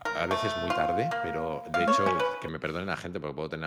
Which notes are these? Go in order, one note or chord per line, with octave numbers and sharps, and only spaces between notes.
A#4
A3
F4
A#3
F5
C#5
C#4
B4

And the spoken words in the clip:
A, veces muy tarde, pero de hecho, que me perdonen la gente, porque puedo tener